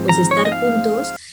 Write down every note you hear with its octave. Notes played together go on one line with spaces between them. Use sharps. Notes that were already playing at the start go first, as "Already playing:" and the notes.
Already playing: G#2 F3 G#3 C4
A#5
C#5
D#5
F5